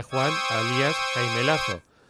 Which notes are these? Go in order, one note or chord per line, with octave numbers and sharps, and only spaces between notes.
C5 G5 C#6 D#6 E6 G#6